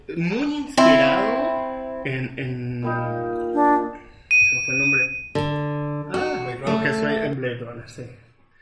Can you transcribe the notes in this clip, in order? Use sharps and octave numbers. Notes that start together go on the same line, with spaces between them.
C4 E4
A#2 G3 D#4
D4
D#7
D3
F#4
A3